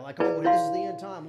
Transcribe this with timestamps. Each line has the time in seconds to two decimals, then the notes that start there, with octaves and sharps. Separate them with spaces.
0.20 E4 G#4 B4 D5 A5
0.44 E4 C#5 F5 C6